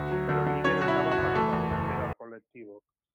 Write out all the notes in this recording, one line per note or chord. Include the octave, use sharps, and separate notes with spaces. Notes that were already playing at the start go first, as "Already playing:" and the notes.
Already playing: D2 F#4
F#3
D3
D3
F#3 C#4 C#5
B2 F#4
E4
B2
F#4
F#1
E3 A3 A4
E2
F#1